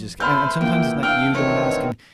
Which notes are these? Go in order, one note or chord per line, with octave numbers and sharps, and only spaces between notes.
E4 A4 B4 C5 B5 F6 G6
E2 A#3 E4 F4 G5 C6
D4 A4 F5 G5 F6
B2 D#3 E3 A3 C4 C5 C#5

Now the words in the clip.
just and, and sometimes it's not you the one asking